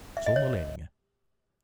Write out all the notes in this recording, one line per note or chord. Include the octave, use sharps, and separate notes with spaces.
E5
D#5
C#5